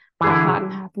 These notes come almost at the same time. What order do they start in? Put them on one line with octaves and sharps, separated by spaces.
E3 G#4 D3 E4